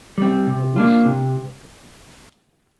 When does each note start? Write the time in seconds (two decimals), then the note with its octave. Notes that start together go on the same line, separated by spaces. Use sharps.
0.18 G3 C4
0.47 C3
0.76 A#3 D4 F4
1.05 C3